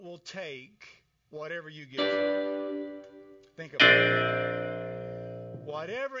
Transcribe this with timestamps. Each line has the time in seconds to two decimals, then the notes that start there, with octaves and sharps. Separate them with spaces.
1.98 D4 G4 B4 D5
3.80 A#1 C4 D4 D5 D#5